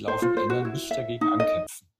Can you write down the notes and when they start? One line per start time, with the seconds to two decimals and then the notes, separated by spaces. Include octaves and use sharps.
0.08 C5
0.22 F4
0.37 C5
0.50 F#4
0.65 E4
0.91 E5
1.21 D#4
1.40 D#5